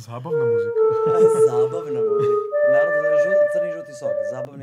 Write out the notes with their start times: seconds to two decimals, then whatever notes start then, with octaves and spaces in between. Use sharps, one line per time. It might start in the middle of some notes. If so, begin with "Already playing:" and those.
0.30 A#4
0.75 A4
1.96 A4
2.07 G#4
2.52 D5
4.03 C#5
4.08 D5